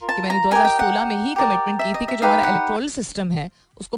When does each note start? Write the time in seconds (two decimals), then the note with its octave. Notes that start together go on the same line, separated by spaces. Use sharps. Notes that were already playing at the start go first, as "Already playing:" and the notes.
Already playing: F4 A#4
0.09 A5
0.30 A#5
0.51 G4 A#4 D#5 G#5
0.65 G5
0.79 F#5
1.36 G4 A#4 D5
1.79 E5
1.94 D#5
2.08 E5
2.22 D#4 G4 B4 F5
2.43 F#5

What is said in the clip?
कि मैंने 2016 में ही कमिटमेंट की थी कि जो हमारा इलेक्ट्रोल सिस्टम है उसको